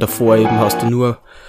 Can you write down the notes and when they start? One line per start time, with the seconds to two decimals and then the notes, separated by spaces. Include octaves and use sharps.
0.08 A2
0.27 F3 A#3 D4
0.45 A2 F#5 G#5
0.64 F3 A#3 D4